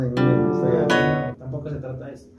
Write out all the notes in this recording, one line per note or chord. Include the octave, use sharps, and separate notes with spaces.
D3 F#3 G3 D4 F4
B3 C#5 D#5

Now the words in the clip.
De miren, me estoy... No, pues no, tampoco se trata de eso.